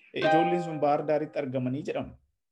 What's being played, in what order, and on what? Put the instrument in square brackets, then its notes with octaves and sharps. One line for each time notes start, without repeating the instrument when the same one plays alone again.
[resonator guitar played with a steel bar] C5 D#5 G5